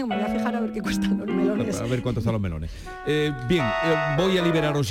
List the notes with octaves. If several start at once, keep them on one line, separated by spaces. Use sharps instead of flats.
A3 A4 B4 C#5 E5 F#5
G3 D#4
F#3 C4 F4 G4
C#4 B4
F#4
E5 F#5 A5 A#5 C#6 D#6
A4 C5 C#5
D#4 F4 B4 D5 D#5
C#4 E4 A5